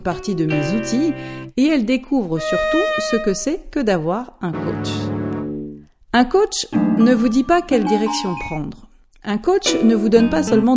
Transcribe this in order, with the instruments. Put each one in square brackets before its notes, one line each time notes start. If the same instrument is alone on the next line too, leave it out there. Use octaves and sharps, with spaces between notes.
[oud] F#4
[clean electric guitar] C2 E4 D5 [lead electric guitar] C4 G4
[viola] D#5
[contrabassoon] D2 [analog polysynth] G#2 E3 F#3
[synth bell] E3 F#3 A3 A#3 D4 D#4
D6
C#4 D4
D4 G#5
G#5 A#5 C6
C#7 D#7
[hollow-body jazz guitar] E4 F#4 B4 D5
F#2 D#4
C3 A3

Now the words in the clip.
partie de mes outils, et elles découvrent surtout ce que c'est que d'avoir un coach. Un coach ne vous dit pas quelle direction prendre. Un coach ne vous donne pas seulement